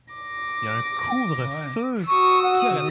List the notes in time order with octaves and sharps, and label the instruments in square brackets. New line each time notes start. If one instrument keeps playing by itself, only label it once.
[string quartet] D6 A#6
[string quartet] F#4 D#6 E6 [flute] C#6
[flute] F#5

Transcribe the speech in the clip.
il y a un couvre-feu. Qui aurait What?